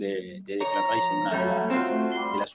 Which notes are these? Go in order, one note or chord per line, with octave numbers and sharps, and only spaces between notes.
C#5 A#5
F3
F#3 G3 A3 C#4
C4 F4 F#4 C5
A3
G3 C6